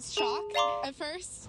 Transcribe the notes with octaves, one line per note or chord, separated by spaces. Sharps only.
G#4 A5
D5 F5 A#5 C6 D6